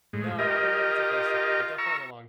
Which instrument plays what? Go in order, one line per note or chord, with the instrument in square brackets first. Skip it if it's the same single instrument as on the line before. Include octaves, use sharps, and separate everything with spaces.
[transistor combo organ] A2 G#3
[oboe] F4 [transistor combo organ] G4 A#4 D#5
[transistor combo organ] A#5 C#6 E6